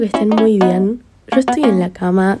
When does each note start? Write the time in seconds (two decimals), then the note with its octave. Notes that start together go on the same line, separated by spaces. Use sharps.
0.14 C#4 E4
0.31 D#4
0.38 C#4 E4
0.61 B3 D#4
1.32 A#3 C#4
1.48 B3
1.63 A#3 C#4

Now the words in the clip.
que estén muy bien. Yo estoy en la cama,